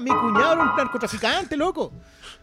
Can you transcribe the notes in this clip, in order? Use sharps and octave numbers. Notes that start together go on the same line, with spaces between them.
B5 D#6
C#6 F6
B5 D#6